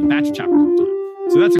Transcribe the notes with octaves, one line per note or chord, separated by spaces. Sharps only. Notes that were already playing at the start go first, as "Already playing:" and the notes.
Already playing: D4
G4
F4
D4
F4
G4
G4
F4